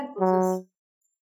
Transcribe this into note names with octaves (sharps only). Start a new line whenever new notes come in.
F#3